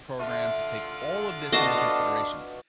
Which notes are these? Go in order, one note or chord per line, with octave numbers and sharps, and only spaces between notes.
D3 F4 E5
B3 D4 F#4 D#5 F5 A5